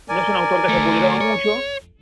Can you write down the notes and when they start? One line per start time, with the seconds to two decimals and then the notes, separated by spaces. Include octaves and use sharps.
0.09 A#4 D5 G#5
0.69 D2 A3
1.21 C#5